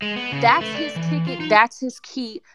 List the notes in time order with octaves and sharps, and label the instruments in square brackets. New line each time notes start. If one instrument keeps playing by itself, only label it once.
[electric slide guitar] G#3
B3
C#3
B4
A3
D5
E3
F4
D#4